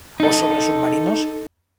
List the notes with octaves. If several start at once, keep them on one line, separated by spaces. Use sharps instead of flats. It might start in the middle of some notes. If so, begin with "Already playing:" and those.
D#4 A4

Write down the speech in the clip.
o sobre submarinos